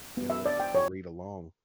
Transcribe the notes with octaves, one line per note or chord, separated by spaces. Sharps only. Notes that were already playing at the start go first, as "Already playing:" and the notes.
B3
E5
D5
G5
C#5